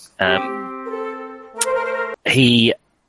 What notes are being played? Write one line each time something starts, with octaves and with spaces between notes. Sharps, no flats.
C4 G4
A#4
A4
A3 A#4
C5
A#4
C5
A#4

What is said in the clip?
Um, he